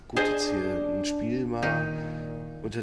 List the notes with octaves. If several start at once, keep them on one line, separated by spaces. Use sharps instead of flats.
D4 G#4 C5 D#5
A#2 D#3 D#4